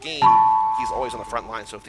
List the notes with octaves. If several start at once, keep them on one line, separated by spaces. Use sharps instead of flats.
A5 B5 C#6